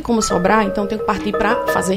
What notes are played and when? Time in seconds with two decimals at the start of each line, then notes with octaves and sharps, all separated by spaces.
0.22 E6
0.30 A#4 D#5 D#6
0.47 A#4
0.65 C#5
0.81 A#4
0.99 A#4
1.16 D#4
1.33 A#4 D#5 D#6
1.50 B4 C#5 B5
1.67 A#4 D#5 D#6